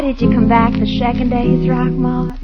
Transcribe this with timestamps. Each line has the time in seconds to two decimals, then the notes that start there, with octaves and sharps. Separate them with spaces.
0.20 F2 C#3 F3 G#3 C4
1.43 E3 G3 B3 D#4 F#4